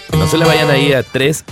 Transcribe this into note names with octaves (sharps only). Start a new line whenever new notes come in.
D#3
D#3 B3